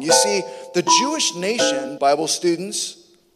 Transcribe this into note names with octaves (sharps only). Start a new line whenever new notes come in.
B4 C5 E5 G5 A5
E4 B5
D4 A#4 C5 E5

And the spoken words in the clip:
You see, the Jewish nation, Bible students,